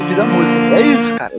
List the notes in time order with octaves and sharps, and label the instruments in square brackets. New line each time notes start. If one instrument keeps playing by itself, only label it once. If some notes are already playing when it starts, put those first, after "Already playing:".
Already playing: [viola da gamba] D3 F3
[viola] A#3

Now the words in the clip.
vida à música. É isso, cara.